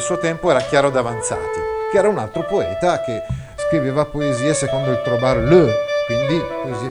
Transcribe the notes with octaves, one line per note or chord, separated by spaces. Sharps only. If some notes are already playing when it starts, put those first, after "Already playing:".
Already playing: D5
E5
C#5
D5
B4
A4
B4
A4
E5
D5
E5
D5
D5
D5
C#5
E5
D5
D5
D5
C#5
D5
D5
D5
D5
C#5
B4
E4
F#4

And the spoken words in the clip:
suo tempo era Chiaro d'Avanzati, che era un altro poeta che scriveva poesie secondo il Trobar Le, quindi poesie